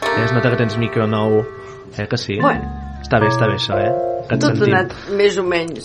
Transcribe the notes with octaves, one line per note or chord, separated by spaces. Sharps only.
A3 A#3 G4
E3 A#3 C6 A6
C#2 F#5
B2 E4 C#5 A#5 D6 G#6
F4 A#4 C5 C#5 E5 F5
C3 A3 C#4 E4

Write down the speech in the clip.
Eh? Es nota que tens micro nou. Eh que sí? Bueno, Està bé, està bé això, eh? Que et tot sentim. anat més o menys.